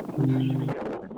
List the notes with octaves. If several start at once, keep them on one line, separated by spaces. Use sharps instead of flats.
C3 D#3